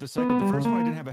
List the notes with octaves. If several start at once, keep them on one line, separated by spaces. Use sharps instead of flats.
B3
B3
G3
C#3
A#3